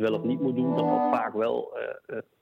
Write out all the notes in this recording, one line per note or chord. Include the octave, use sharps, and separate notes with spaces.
E3
E3
E3
E3
D4
B3
D4